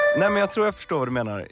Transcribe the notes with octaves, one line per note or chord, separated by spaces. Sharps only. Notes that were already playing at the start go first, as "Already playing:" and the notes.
Already playing: D5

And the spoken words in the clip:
Nej men jag tror jag förstår vad du menar.